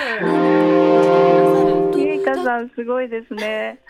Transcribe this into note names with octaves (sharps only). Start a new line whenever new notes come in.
D#3 F3 G4